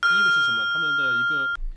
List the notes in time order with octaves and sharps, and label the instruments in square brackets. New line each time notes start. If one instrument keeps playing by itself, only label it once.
[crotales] F6